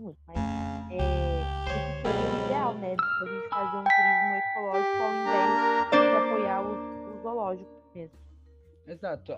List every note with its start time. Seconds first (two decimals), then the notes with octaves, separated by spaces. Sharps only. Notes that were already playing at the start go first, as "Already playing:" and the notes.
0.35 F2 C#3 A3
0.99 C#2 G4
1.67 D3 G#3 C5 C#5
2.05 B1 F2 G#2 G3 B3
2.99 E6 F6
3.26 A#4
3.52 G#5 B5 E6
3.86 G5 G#5 B6
4.72 G4
5.26 A#3 D4 A#5
5.57 A#4
5.92 A#3 D4 C5 D5